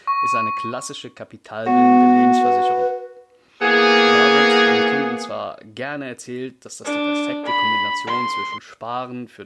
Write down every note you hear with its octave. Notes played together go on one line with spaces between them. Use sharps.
C#6
B3 F#4
B4
E3 A#3 B3 G#4
D4
B5
C6